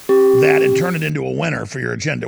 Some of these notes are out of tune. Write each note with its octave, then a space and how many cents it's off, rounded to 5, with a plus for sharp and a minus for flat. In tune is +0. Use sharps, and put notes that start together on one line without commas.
C4 +45 G4 +0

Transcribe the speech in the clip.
that and turn it into a winner for your agenda?